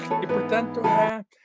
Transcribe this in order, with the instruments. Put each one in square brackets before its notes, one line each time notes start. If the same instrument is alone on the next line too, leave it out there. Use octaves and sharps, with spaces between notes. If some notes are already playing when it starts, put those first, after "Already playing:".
Already playing: [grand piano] E3 B3
[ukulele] A4 C#5
[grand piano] G#2 E3 B3 [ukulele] B4
[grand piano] C#3 E3 G#3 [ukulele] A4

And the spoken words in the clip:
E, portanto, há,